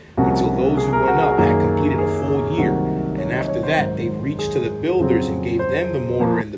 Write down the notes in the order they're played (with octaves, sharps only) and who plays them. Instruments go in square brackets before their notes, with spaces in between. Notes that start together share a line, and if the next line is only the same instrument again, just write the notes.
[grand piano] C2 C3 F3 A#3 C#4 F#4
G#4
A#4
F#4
G#4
F#4
F#2 D#3 A#3 G#4
G#4
G#4
C2 C3 D#3 F#3 A#3 F#4
C#5
D#5
C#5
C5
G#2 D#3 F#3
G#4
F2 C#3 F#3 C4
C5
A#2 F3 A#3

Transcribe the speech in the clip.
until those who went up had completed a full year. And after that, they reached to the builders and gave them the mortar and the